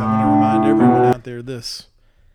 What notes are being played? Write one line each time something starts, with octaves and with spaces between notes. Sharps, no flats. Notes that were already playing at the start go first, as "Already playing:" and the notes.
Already playing: A2
D4
E4
B2 F#4